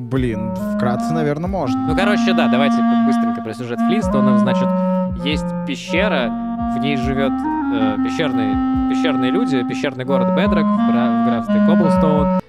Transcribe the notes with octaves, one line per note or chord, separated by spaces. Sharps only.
F#3
G#3
A#3
C4
A#3
A#3
F#3
G#3
F#3
F3
F#3
A#3
A#3
A#3
C4
D#4
C#4
C4
C4
C4
F#3
G#3
A#3
G#3
F#3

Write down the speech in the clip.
блин, вкратце, наверное, можно. Ну, короче, да, давайте быстренько про сюжет Флинстонов. Значит, есть пещера, в ней живет э, пещерный, пещерные люди, пещерный город Бедрок в, бра- в графстве Коблстоун.